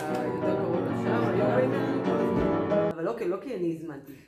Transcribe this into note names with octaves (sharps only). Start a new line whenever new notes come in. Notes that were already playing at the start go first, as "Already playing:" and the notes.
Already playing: C2
B2 F#3 B3
G2
D#3 G3 B3 D#4
A#2
F#3 A#3 C#4
A#1
A2 F#3 A#3 D4
E1
D2 C3 D#3 G#3
A2
F#3 A3 C#4 E4
F#2
C#3 F#3 A#3 D4
G2
E3 A3 D4
A1
E3 G#3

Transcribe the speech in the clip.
היותר קרוב לשער, זה היו גם- באים אלינו כל הזמן. אבל לא כי- לא כי אני הזמנתי.